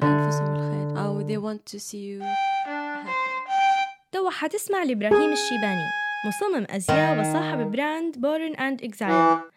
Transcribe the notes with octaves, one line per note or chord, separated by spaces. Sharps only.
D3
G5
D4
C5
G5
G#4 G#5
D#3
E3